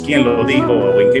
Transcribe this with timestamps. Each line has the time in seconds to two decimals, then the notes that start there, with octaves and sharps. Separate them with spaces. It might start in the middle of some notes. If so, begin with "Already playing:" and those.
Already playing: E2
0.13 D4
0.21 C#4
0.36 B2 F#3
0.51 D4
0.59 E4
0.67 D4
0.81 E2 B4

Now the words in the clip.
quién lo dijo o en qué